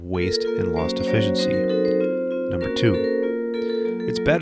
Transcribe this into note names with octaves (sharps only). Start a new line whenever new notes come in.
A#3 F4 A4
A#4
A4
A#3 F4 A#4
F#3 A#3 C#4 F#4 C5
C5
F#3 A#3 C#4 F#4 C#5
F#3 C4 D#4 F#4 C5
A#4
F#3 C4 D#4 F#4 A4
C5
C4 F4
C4 F4
A#3 C#4 F#4 A#4
C5
A#4
A#3 C#4 F#4 A4
A#4
A#3 F4
A#3 F4 A4
A4
F#3 A#3 F4
A4
F#3 A#3 F4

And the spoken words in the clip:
waste and lost efficiency. Number two, it's bad